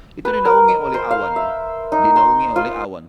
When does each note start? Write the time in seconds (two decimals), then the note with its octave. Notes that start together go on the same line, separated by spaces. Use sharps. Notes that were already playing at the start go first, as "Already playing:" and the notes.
0.25 B4
0.45 A#4
0.68 D#5
0.94 C5
1.11 F5
1.36 E5
1.92 D#4
2.16 C6
2.56 F4